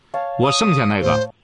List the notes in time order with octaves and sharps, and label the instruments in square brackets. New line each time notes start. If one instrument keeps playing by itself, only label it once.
[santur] C#5 F5 A5
[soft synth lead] D#6
[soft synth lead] A2 [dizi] C5